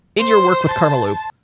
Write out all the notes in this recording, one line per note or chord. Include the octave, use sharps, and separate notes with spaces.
C5
A5